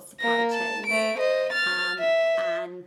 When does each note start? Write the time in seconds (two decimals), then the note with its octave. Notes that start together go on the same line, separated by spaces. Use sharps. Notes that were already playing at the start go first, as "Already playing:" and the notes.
0.20 A#3 A#6
0.53 A5
0.87 A3 D7
1.18 C5 D#5
1.53 F6 A6
1.99 E5